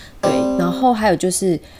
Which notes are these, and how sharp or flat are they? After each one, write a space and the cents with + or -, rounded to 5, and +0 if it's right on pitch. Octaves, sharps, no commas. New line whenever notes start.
G3 +0 C4 +0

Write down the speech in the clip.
对，然后还有就是，